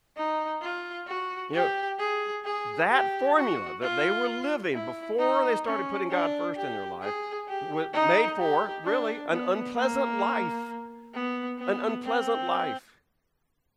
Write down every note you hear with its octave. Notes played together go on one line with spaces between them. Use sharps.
D#4
F4
F#4
G4
G#4
G#4
G4
F#4
F4
E4
D#4
C#4
D4
G4
G#4
G4
D#4
G4
D4
B3
A#3
B3
B3
C4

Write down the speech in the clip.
you know, that formula that they were living before they started putting God first in their life made for really an unpleasant life. An unpleasant life.